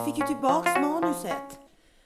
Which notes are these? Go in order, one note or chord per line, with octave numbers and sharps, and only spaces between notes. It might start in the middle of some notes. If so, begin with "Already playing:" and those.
Already playing: A#2
C#4
F3
F4
C#4 F#4
F3
C#4